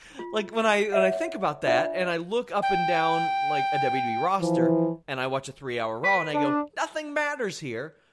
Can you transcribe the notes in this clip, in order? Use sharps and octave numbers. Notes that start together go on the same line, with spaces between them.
F4
C#5 E5 F#5
D4 F4 D5 E5
G5
E3 F3
B4
D4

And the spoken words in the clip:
Like when I when I think about that and I look up and down like a WWE roster and I watch a three hour Raw and I go nothing matters here